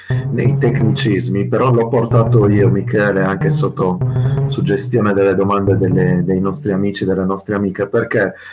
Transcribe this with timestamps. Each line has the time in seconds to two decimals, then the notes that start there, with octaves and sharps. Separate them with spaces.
0.10 C3
0.22 C#3
0.45 C#3
0.69 C#3
0.80 C#3
0.92 C3
1.04 B2
2.11 B2
2.26 B2
2.43 A2
2.59 B2
2.70 C3
2.83 B2
2.94 C#3
3.06 D3
3.18 D#3
3.30 E3
3.41 D#3
3.53 C#3
3.65 C3
3.78 C#3
3.89 C3
4.01 C3
4.16 C3
4.25 C#3
4.37 C#3
4.48 D3
4.65 C#3
4.79 B2
4.96 A2
5.11 A#2
5.27 A2
5.43 G#2
5.55 A2
5.67 A2
5.79 C3
5.91 D3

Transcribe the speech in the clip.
nei tecnicismi, però l'ho portato io, Michele, anche sotto suggestione delle domande delle, dei nostri amici delle nostre amiche, perché